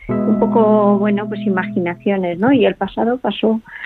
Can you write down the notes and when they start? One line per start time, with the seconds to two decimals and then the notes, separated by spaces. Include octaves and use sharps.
0.09 B2 G#3 E5